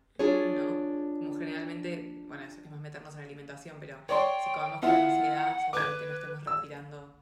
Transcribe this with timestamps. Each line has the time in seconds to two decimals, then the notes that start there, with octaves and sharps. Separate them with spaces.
0.19 D4 F4 G#4 C#5
4.09 C#5 D5 G5 C6
4.82 B3 E4 F4 F#5
5.73 B4 D6 G#6
6.47 E6